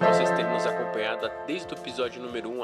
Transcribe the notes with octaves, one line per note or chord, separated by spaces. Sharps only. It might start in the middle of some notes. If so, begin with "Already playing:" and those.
F3 C#4 A4 C5 D#5 E5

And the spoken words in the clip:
vocês terem nos acompanhado desde o episódio número 1